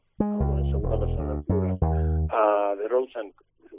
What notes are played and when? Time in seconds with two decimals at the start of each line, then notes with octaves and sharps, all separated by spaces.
0.20 G#3
0.40 C#2
0.83 E1
1.19 D2
1.49 F#2
1.82 D#2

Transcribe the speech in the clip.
hablo en segunda persona del plural, a de Rosen,